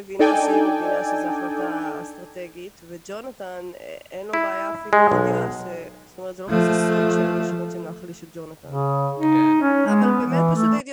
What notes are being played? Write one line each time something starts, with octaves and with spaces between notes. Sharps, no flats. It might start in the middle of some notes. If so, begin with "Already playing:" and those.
D4 D#4 A4 D5 G5 G#5
E4
G#3
B1
F3 A3
C#3
D#4
C#4
G#3
B3
E3
A3